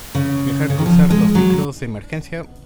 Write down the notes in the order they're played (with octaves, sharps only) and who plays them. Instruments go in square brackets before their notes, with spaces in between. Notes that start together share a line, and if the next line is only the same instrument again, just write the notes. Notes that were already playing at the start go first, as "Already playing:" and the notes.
[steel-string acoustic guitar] C#3
C#3
D#3
F3
G#3
F#3